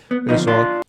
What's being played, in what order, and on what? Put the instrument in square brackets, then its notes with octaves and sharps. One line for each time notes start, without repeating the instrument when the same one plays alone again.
[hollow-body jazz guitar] B3
F3 B3 D#4
D3
D4 F4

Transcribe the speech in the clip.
就是说